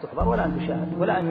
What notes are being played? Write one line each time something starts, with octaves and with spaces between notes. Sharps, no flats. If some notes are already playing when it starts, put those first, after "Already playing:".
F3
D#3
E3
F3